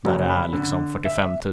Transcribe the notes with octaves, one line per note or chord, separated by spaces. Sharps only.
F#1
B5
D3
E5